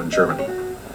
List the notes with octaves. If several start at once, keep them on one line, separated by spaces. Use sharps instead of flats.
D#5
F#4
G4
C#5
F#4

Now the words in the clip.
in Germany.